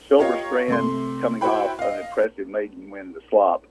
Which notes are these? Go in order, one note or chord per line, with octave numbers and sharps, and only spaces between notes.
F4 G4 A#4 C#5 D#5 F5
C3 A3 C6
E4 F#4 C5 G5 B5
D#5 F5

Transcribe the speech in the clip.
Silver Strand coming off an impressive maiden win the slop.